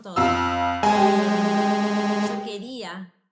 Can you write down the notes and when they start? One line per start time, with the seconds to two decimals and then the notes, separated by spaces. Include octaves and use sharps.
0.16 F2 F4 E6
0.83 G#3 G#5
0.97 G4